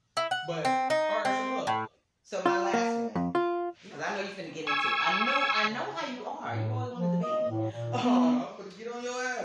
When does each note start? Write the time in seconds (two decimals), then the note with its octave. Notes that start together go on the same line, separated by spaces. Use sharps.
0.17 E4
0.31 F#5
0.65 C4
0.90 D#4
1.25 C4
1.67 A2
2.46 F4
2.74 A#3
3.15 F2
3.35 F4
4.67 G#5 C#6 E6
6.47 A2
6.94 F3
7.22 D#5
7.48 A2
7.71 A#2
8.03 B3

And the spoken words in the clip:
But all right, so look, So my last one, because I know you're finna get into. I know, I know how you are. You always want to debate me. I'm gonna get on your ass.